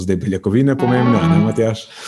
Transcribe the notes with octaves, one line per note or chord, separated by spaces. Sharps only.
F#3
G4
A3
C#4
E3